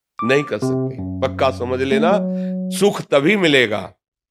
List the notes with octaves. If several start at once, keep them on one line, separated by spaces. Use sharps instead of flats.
D6
C3
F#2
A3
F#3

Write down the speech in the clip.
नहीं कर सकते। पक्का समझ लेना, सुख तभी मिलेगा